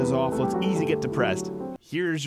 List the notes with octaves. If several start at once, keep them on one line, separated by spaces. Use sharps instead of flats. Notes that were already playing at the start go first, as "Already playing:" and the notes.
Already playing: E2 C3 E3 G3 B3 B4
A3 A4
G3 G4
F#3 F#4
A3 A4
G2 D3 G3 A3 G4
E4
F#3 F#4
C4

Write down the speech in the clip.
is awful. It's easy to get depressed. Here's